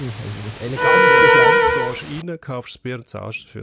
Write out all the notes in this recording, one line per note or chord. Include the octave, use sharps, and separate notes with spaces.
A#4 B4